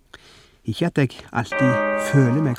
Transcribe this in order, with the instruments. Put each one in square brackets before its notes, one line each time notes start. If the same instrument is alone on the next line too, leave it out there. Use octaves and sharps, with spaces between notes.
[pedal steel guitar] G#3 D#4 [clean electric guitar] G4 [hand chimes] C#5